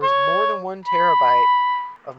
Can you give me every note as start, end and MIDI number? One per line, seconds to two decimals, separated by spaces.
0.03 0.59 73
0.85 1.94 83